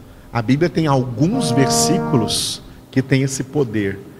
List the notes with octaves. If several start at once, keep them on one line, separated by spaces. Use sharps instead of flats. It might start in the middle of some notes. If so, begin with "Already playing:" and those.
D#3 A#3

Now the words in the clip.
A Bíblia tem alguns versículos que têm esse poder.